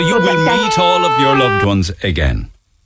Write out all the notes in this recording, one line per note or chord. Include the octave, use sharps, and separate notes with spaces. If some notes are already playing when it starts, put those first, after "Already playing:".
Already playing: B4
A4
G4